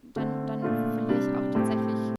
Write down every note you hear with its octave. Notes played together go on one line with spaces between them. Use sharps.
D3 A3 C4
A#2 A3 D4 F4
C3 G3 D4 G4
A2 A3 C4 G4